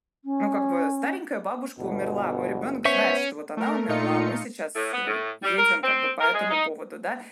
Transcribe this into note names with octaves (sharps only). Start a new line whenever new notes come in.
C#4
G1 B2
B3 C#4 C5 E5 C#6
A3 A#4
A#2 A3 D#4 F4 C#7
A2
B3
A2
G3
A#4
C4
A#4
G#3
D#4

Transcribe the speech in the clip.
Ну, как бы старенькая бабушка умерла, мой ребенок знает, что вот она умерла, мы сейчас э, едем как бы по этому поводу, да.